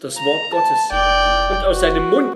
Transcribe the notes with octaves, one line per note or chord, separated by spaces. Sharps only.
A#5
A5
F1 D5 G5
F#4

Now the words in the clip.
das Wort Gottes. Und aus seinem Mund